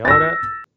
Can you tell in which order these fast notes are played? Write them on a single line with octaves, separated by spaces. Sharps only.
A6 A#6 E6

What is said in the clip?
Ahora,